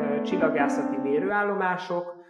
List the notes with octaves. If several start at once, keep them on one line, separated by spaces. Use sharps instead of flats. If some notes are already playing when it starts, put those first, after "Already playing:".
Already playing: A3 B3
D4
B3 C#4
C4 D4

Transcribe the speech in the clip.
csillagászati mérőállomások